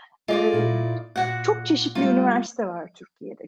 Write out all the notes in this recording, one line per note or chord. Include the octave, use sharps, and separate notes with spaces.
A3 F4 D5 D#5
A#2 E4
A#2 F#4 F#5
G3 A3 A#3 F4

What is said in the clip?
E, çok çeşitli üniversite var Türkiye'de.